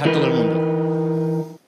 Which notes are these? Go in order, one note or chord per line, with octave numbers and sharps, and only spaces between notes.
E3 D#4 A#4 B4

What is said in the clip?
a todo el mundo.